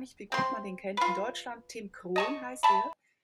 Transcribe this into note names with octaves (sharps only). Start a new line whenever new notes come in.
C4 C6
F4 B4
D#5 A5 C#6
E5 A5 B5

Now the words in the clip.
nicht, wie gut man den kennt, in Deutschland, Tim Krohn heißt er.